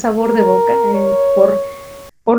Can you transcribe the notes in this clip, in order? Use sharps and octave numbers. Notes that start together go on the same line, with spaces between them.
A#4
C#5